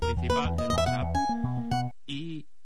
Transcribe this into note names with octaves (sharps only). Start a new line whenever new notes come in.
E2 A#4
E2
A#3 B4
E2
A#3 D#5
E2 D#5
E5
B2 F#5
E2
C#4 G#5
A#3
B2
A#3
B2 F#5